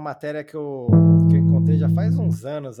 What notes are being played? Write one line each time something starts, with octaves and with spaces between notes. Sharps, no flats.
G#2 E3